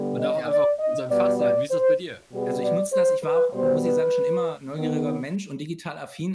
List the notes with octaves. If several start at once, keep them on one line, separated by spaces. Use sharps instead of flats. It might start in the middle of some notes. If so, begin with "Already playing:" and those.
Already playing: D3 G3 B3
D#5
D5
D#5
B2 G3 B3 D5
D5
C5
B2 G3 B3 G#4
D5
C5
B4
B2 G3 B3 C5
B4
D#3 B3